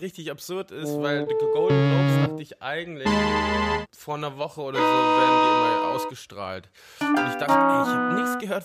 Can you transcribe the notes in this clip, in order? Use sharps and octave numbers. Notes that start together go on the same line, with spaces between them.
D3
A4
C#3
D#3
D#2 G#3 A5 B5 C6
D#4 B4
D4
B3 G4 F5
F3 C#4 D#4
B3